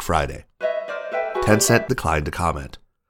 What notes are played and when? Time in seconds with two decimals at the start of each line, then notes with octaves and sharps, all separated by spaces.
0.60 B4 C#5 D#5 E5
0.88 A#4 C5 D5 D#5
1.12 A4 B4 E5 G5
1.35 F#4 G#4 B4 G#5
1.49 G4 D5
1.68 E5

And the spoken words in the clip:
Friday. Tencent declined to comment.